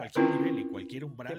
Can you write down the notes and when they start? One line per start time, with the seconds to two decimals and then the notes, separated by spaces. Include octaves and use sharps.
0.15 C4 C#4 E4 F4 A#4 B4